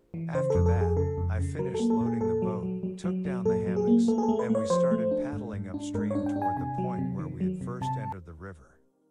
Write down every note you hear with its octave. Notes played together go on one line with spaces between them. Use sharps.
E3
C#3 C5
A4
F2
A4
F2 G#4
C#3 A4
F2
C#3
F#3 A#4
A4
A#3
A4
A#2
G#4
A#2 A4
F#3
F#3
F#3
F#3
F#3
A#2 A4
F#3
G#4
A#3
A3 A4
G#4
A4
A3
B4
A3
C#5
F3 C5
A3
D4
G#2
G#2
D4
G#2 A#4
C#5
D4
G5
D4
G#5
C3 G#5
F#3
C3
D#3
F#3
C3
C3 A5